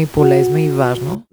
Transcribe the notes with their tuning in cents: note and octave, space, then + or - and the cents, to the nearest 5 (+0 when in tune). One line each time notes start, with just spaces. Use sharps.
F#4 -25 F#5 +0